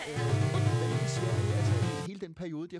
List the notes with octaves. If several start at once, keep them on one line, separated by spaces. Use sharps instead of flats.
A#2 D3
G#2 C3
C3 D#3
G#2 C3
A#2 D3
C3 D#3
A#2 D3
C3
G2 A#2
G#2
C3
G2 A#2
D3 F3